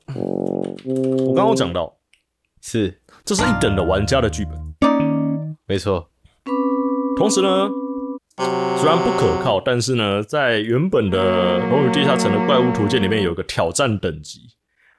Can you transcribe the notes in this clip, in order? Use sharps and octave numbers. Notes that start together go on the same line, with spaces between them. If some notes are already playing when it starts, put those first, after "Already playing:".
F#1
C3
B1 G2 A#2 D4 D#4 F4
D#2
A#3 C#4 D#4 D5
D#3
C4 C#4 B4 B5 D6
C3 F#3
F#3 A#3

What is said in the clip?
我刚刚有讲到，是这是一等的玩家的剧本。没错，同时呢，虽然不可靠，但是呢，在原本的《龙与地下城》的怪物图鉴里面有个挑战等级，